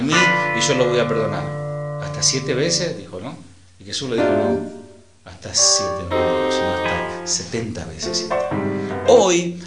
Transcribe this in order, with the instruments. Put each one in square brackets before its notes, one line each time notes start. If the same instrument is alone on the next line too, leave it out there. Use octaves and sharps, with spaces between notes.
[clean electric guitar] D3 D4 F4 B4
[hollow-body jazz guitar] D4 D#4 F4 [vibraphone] F#4 G#4 E5
[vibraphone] A#3 G4
[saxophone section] G4 C#5 D5
[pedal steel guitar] C4 [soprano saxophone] D#4 [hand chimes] F#4 A4 C5 [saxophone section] G4
[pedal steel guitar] F3 G#5 B5
[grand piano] F3 A3
C5 D5 E5 F#5 C6 C#6
G#2 C3 D#3 G3
F#2 B3
E3 C4 D#4 C5 F5